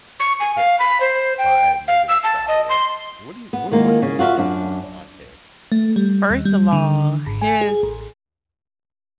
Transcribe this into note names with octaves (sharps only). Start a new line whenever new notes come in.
C#6
G#5
F5
B5
C5
G5
F5
E6
A5
D#5
C6
B3
D#3 G#3 A#3 F4
C#3
F4 F#4 G#4 E5 F5
F#2 D4
A3
G3
D#2
G3
D3
G#1
G#5
G#4
A1